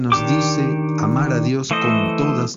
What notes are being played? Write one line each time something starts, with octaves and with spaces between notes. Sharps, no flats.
D#3 D4 G4 D6
E3 A3 A4 C5 D#5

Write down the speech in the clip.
nos dice amar a Dios con todas